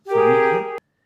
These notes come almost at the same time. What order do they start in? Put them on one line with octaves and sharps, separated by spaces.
G4 A#4 G#4